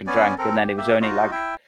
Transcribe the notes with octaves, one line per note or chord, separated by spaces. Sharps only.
B3 C#4 D5 G#5
C4 A4 A#4
G4
A#3 G4 E5
D#4 F4 F#4 D#5
E4 E5 G5